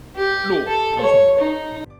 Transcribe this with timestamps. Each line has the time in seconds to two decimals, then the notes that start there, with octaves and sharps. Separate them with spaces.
0.16 G4
0.67 A4
1.01 C#5
1.38 D#4